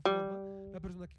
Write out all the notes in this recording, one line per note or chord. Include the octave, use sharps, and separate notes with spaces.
G3